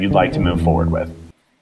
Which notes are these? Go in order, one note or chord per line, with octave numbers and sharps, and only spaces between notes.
D3
C3
D#3
F2
E2